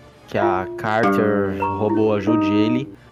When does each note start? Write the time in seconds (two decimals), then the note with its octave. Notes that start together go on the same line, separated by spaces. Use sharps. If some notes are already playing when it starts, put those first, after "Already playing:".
0.37 F4 E5
1.03 G2
1.60 B4 A#5 C#6
1.89 E4
2.27 D#4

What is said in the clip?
que a Carter robô ajude ele